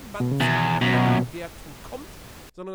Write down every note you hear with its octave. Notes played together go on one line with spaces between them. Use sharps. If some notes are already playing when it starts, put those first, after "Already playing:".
B2
C#3
E2 B2 D#3
F#2 B2
B2
A#2